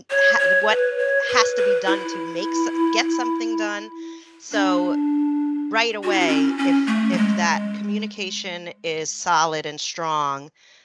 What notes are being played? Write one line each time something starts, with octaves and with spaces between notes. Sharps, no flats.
C#5
C#5
B4
C#5
B4
B4
E4
D4
F#4
E4
D4
C#4
C#4
A3
F#3
G#3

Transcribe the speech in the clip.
what has to be done to make get something done. So right away if if that communication is solid and strong